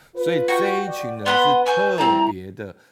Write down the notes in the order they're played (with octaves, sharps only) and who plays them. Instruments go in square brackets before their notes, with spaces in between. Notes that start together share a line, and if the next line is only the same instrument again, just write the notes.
[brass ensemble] F4 B4
[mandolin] F#4 G5 C#6
[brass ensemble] D5
[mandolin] B3 F#5 B5 [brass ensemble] B4 [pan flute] C6
[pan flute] G#5 [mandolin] C#6 G6
[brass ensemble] F2 G3 E4 [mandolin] C4 A5 [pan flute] A#5